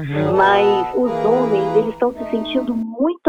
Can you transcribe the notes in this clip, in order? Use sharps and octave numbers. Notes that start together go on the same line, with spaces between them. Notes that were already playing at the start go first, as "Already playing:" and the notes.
G2 F#3 G3 D4 D#4 G#4
B2 A4 B4 D#5 F#5 A5
E3 A#3 G#4 A#4 B4 A#5
A3 D#4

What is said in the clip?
Uhum. Mas os homens, eles estão se sentindo muito